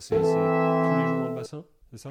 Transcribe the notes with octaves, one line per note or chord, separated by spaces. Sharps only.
E3 C4 A4 E5